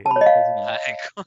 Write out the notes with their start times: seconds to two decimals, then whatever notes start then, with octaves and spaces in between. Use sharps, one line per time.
0.06 A5
0.11 B5
0.16 C#5
0.21 D#5
0.26 F5